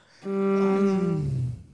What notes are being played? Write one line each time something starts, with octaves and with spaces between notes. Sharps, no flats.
G3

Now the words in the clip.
Mm.